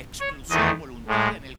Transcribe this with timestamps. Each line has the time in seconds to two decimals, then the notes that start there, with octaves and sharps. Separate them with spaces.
0.21 C#5
0.49 E2 D#3 A3 D#5
1.08 A2 G#3